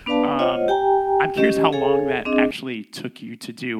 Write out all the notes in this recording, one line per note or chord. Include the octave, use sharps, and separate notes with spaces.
B3 D4 B4 D5 F5 A5
F4 C5 C#5 D#5 F#5
G4 G5 G#5 A#5
C#4 G4 D#5
G#4 A4 C#5 F5 G#5
C4 D4 G#4 D#5